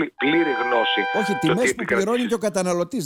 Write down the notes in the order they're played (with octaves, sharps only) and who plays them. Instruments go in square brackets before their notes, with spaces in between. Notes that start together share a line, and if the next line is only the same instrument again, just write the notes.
[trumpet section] B4 G5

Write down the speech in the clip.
πλήρη γνώση. Όχι, τιμές που πληρώνει και ο καταναλωτής.